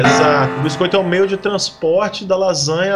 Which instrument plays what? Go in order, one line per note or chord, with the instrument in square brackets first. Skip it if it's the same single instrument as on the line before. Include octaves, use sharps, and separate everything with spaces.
[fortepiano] F2 A2 C3 A3 F5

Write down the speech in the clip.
ali. Exato. O biscoito é o meio de transporte da lasanha